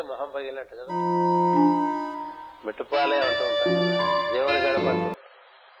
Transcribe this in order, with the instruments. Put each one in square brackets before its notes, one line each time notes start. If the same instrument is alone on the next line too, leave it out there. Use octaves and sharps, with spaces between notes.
[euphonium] F3 [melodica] D#4 B5
[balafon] D4 G#5
[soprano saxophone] E4
[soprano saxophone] D5 [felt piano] A#6
[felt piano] F3
B5 C6 G#6
[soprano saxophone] F4 [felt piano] F5 E7
[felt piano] G2 F3 B3 [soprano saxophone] A4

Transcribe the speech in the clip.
మొహం పగిలినట్టు కదా. మిట్టుపాలే అంటూ ఉంటాం కదా. దేవుని గడప అంటూ.